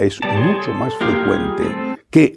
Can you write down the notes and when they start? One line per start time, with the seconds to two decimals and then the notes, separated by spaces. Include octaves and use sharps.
0.22 G3 B3 D5 A5
0.35 G4 G#4 C#5 D#5 C6
0.60 A4
1.01 G#3 A#3 F4 G4 F5
1.23 G3 G#4
1.61 A3 C4 A4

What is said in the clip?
es mucho más frecuente que